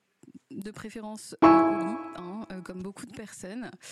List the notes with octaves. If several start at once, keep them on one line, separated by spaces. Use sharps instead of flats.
E4 G#5 C#6 E6